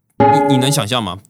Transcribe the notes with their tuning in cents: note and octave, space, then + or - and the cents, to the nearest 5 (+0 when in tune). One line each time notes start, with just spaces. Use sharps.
C#4 +45 G#4 +0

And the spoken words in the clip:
你你能想象吗？